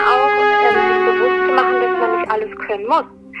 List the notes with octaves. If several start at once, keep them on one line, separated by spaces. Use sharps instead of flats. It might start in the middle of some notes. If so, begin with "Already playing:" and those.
Already playing: G#4
F#4
F4